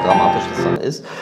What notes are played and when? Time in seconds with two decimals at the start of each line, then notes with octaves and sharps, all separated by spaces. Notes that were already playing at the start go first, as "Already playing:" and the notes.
Already playing: F2 C3 F3 G#5 A#5
0.10 G5 A5
0.57 C3 F3